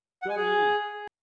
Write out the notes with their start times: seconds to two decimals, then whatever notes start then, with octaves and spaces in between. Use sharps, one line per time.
0.22 F#5
0.29 G#5
0.36 G#4